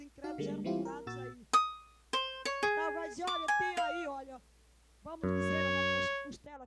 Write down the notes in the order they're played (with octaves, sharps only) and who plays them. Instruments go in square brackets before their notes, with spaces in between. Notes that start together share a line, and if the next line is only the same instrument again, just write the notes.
[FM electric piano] D#4 F#4 F5
D3 G3 G#3 A#3
E3 G3 C4 E4 F4 G4
A#4
A#2 F#4 E6 A6
[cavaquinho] D#6
C5
C#5
G#4
D6
G#5
F5
[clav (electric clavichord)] F#2 [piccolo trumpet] C#5